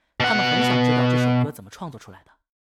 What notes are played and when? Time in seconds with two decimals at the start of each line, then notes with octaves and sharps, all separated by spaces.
0.20 B2 F#5